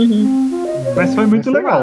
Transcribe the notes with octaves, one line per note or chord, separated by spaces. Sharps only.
C4
F4
D#5
C#5
C4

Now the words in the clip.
Uhum. Mas foi muito legal.